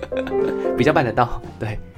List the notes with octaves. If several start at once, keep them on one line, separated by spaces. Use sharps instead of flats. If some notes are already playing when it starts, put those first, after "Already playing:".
C4 C5
G4
G3 A4
C4 F4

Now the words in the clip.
比较办得到，对。